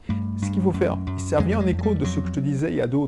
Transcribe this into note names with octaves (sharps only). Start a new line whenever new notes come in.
G2 A3
G2
F#2
F#2
F2 G#3
G3
G#3
F2
F#3
G3
F2 F#3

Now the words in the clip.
ce qu'il faut faire. Ça vient en écho de ce que je te disais il y a deux ou